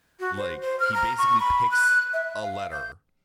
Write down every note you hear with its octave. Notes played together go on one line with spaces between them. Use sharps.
F#4
C5
C5
F6
A#5
C#6
B5
F#6
E5
F5
G6